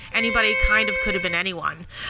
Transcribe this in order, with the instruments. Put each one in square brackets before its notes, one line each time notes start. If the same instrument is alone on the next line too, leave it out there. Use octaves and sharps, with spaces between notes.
[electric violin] C5 [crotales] C7 C#7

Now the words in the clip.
Anybody kind of could have been anyone.